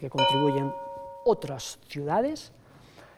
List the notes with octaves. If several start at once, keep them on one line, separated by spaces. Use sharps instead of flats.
C#5 A#5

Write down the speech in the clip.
que contribuyen otras ciudades,